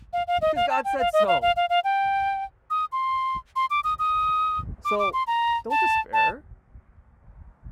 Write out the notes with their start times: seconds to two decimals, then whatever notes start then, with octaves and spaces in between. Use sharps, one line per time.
0.13 F5
0.27 F5
0.42 D#5
0.56 F5
0.70 A5
0.85 G5
0.99 F5
1.13 D#5
1.28 F5
1.42 F5
1.56 F5
1.70 F5
1.84 G5
2.70 D#6
2.92 C6
3.56 C6
3.70 D6
3.84 D#6
3.99 D#6
4.85 D6
4.99 D6
5.13 C6
5.27 A#5
5.70 A5
6.13 A5